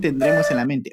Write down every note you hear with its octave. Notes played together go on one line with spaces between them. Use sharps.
E5
D5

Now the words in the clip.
tendremos en la mente,